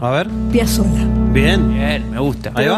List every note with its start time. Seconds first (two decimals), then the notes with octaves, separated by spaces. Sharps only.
0.25 B1 A3